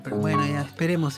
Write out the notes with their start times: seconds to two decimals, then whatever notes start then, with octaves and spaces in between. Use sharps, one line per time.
0.11 G#2
0.33 C#6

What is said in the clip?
pero Bueno, ya esperemos.